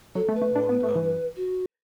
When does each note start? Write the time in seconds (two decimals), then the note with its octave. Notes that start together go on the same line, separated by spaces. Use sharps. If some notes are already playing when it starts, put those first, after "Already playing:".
0.15 F#3 A4
0.29 A3
0.35 B4
0.42 A3
0.55 D4
0.69 B3
0.83 A3
0.95 E3
1.36 F#4